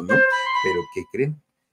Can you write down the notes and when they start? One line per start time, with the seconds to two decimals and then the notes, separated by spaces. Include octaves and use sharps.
0.08 C5
0.31 B5
0.46 C6
0.53 B5